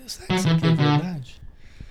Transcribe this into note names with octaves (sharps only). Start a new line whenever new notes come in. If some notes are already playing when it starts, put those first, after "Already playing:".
F#3
E3
E3
D3